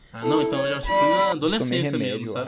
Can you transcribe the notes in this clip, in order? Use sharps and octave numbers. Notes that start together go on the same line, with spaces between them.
E4 A4
C#5
D5 B5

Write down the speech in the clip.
Ah, não, então eu já fui na adolescência remédio, mesmo, eu sabe?